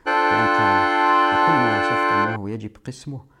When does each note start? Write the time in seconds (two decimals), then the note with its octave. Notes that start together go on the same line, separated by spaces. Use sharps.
0.06 D4 F4 A4 C5 G5 F#6